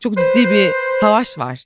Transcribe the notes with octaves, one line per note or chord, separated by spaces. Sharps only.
B4 C5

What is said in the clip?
çok ciddi bir savaş var.